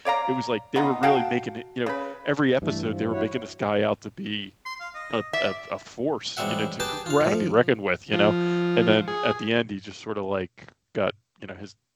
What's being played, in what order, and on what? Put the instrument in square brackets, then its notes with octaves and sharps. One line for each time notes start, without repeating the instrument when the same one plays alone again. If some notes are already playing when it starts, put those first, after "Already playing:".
[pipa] C#5 D5 F5 A#5
B3 D#4 F4 D#5
F#4 F5 G5 A5
C#3 B4
[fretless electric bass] G2 E3 [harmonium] A3
[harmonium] F3
E4 F#4 C#5
[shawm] C6
F5
D#5
[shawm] D5 [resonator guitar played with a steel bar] E5
[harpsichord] A1 G#2 G3 G#3 E5 F#5
G4 G#4 B4 G5 A5
F4 F5
F3
[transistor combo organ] F3
G#4